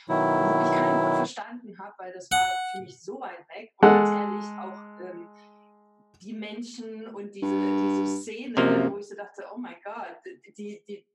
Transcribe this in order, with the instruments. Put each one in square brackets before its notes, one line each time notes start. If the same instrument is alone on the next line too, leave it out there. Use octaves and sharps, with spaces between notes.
[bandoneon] B2 D#3 F#3 E4
[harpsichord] F#5
[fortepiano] G#3 A4 F#5
[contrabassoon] G2
[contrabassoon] F#2 [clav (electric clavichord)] C3 F3 A#3